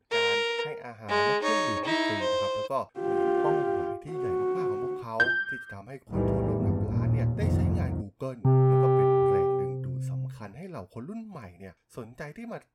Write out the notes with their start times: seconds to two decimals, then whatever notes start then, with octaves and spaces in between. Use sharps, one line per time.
0.11 A#4
1.09 G#3
1.42 D#4 C#5
1.85 D#4 E4
2.21 C5
3.00 F4 G4
4.12 F#4
5.20 G6
6.09 B1 E2 A2 D#3 E3 G3
6.57 G#1 E2 G2
6.87 A1 D#2 A#2
7.38 G1 C2 F2 A#2 D#3
8.45 C3 G4